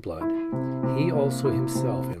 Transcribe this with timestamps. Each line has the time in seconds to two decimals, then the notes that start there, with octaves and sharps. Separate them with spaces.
0.21 E4
0.52 C3
0.83 C3
1.14 A#3
1.44 E4
1.75 C3